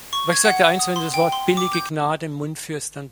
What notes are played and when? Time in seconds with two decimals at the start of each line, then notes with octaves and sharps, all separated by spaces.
0.13 C#6
0.33 G#6
0.45 F#5
0.79 D#6
0.96 C6
1.14 G5
1.32 C6
1.57 D6
1.73 G6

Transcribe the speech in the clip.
Aber ich sage dir eins, wenn du das Wort billige Gnade im Mund führst, dann